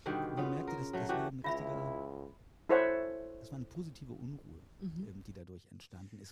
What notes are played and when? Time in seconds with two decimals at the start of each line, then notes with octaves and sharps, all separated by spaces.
0.06 B2 D3 D#3 G3
0.37 C#3 B3 F4
0.67 A#4
0.93 F#3 A3
1.09 E3 A3 F#4 G4
1.44 C#2 E4 F4 E5 B5
2.69 E4 A4 C5 C#5 E5 F#5